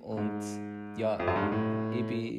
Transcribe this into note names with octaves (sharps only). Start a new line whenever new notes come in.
G#2
F2
F#2
G2
G#2
A2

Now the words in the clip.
und ja, ich bin,